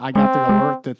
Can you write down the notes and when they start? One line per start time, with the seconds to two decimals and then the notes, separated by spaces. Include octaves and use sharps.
0.16 G#3 C4
0.49 G#3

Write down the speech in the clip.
I got the alert that